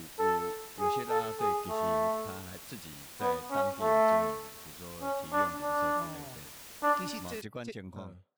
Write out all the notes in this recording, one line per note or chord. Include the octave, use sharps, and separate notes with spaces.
A4
G#4
A4
G#4
A3
B3
C#4
A3
C#4
D4
D4
D4